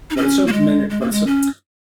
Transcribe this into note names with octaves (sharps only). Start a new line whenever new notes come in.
D#4
C#4
A#3
G#3
G#3
A#3
G#3
C#4